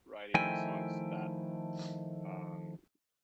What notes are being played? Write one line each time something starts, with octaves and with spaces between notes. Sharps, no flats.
D#3 F3 A3 E4 G5 G#5